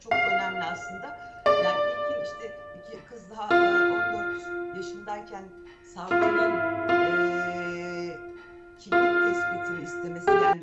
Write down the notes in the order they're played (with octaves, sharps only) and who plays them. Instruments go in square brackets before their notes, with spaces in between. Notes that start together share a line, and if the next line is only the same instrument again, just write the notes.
[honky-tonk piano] F5
D5
F4
F4
E4
F4
F4
G4